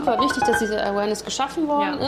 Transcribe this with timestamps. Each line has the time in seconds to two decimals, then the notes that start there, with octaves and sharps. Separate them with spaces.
0.07 F#5
0.19 C6
0.30 F#6
0.42 G#5
0.53 G6